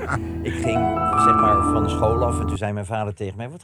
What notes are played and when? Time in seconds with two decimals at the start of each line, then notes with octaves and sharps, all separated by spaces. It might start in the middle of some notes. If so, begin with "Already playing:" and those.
Already playing: E1
0.11 A1
0.32 A1
0.54 A1
0.64 E5
0.75 E3 F#5
0.96 A1 E6
1.13 D6
1.18 A2 E6
1.39 E1 D6
1.62 D3
1.82 D3
2.04 E1
2.25 D3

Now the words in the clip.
ik ging zeg maar van school af en toen zei mijn vader tegen mij: Wat